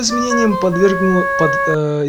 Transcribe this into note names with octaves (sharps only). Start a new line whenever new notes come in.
D5
C#5
C5
C#5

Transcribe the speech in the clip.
изменениям, подвергнула, под, э,